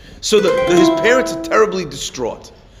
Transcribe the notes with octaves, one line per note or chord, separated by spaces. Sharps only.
B4
C5
G5
F4
E4